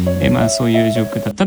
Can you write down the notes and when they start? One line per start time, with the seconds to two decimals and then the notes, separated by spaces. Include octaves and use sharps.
0.06 C#5
0.40 E5
0.74 E5
0.96 C#5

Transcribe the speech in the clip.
えまあ、そういう状況だ。た。